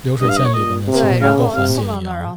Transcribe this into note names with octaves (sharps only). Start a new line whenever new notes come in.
G2 D#5
F5
D#5
C#5
A#2 D#5
C3
C#3 F5
C3 F5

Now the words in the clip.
流水线里边的对，一然后送到那儿，然后。